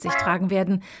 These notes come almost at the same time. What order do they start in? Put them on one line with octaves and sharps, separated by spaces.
F4 C#4 F5 E5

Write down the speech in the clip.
sich tragen werden,